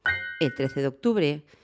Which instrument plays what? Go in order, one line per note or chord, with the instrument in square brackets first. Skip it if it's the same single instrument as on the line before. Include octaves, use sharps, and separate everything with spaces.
[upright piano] F#6 G6 A#6 C7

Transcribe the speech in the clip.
El 13 de octubre,